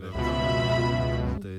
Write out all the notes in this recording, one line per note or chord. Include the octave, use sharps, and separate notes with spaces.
C#2 B2 F4 E5 B5